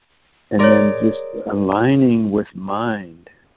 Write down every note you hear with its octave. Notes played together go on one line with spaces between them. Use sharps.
G#4 A#4 C#5 D5 C6